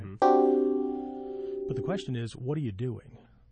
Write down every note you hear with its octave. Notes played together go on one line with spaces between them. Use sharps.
C4 D4 F#4 G4